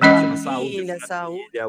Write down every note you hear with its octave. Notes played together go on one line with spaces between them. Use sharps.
E3 G#3 C#4 D#5